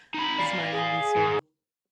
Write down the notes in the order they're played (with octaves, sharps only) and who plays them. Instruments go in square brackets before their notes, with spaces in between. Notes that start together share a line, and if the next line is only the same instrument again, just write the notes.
[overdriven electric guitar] D#4 B5
D5 F5
[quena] G#4
[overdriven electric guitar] G#2